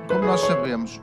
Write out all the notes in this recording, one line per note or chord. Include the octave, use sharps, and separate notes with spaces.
B4
G#4
C#5
C#5